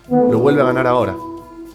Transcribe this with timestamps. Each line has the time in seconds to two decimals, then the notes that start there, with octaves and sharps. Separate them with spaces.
0.10 D#3 B3
0.20 A3
0.30 G#4
0.38 F#4
0.48 D#4
0.58 E4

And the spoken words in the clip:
Lo vuelve a ganar ahora.